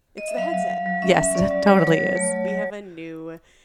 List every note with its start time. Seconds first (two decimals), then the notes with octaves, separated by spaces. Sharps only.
0.18 D#5
0.28 E5
0.37 F#3 F5
0.54 F#3
0.70 F#3
0.86 F#3
1.02 C#4 E5
1.18 F#3
1.35 C#4 D5
1.51 F#3
1.67 F#3 C#5
1.83 F#3
1.99 F#3
2.16 A3
2.32 F#3
2.48 F#3